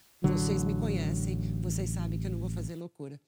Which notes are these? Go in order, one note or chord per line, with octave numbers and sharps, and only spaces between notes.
A1 D3 F#3